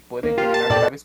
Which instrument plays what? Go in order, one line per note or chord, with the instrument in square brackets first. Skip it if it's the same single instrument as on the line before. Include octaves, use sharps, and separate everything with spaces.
[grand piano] A#3
[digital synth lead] F4 [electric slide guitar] G4
[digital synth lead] A5
[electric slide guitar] A#2 G5 [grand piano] A4 D5